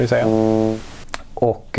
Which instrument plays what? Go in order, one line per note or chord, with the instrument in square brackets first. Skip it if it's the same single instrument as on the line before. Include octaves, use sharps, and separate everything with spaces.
[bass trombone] A2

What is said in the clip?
vill säga. Och